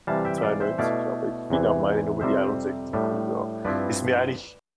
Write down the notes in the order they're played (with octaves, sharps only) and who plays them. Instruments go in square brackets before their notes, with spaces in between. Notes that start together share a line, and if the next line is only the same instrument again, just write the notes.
[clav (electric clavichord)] C3 E3 G3 F5 A5
E5 G5
E5
D5 F5
C5 E5
B2 A3 E4 D5 F5
E2 C3 E3
F2 C3 G3 C4 C5 E5
A2 G3 D4
G2 F3 C4 E4 B4 D5